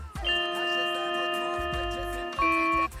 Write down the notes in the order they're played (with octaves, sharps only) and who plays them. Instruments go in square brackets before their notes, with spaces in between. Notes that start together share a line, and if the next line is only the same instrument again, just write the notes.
[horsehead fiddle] F4 D#5 [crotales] A6 F7 G7
[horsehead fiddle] E4 [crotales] C#6 D7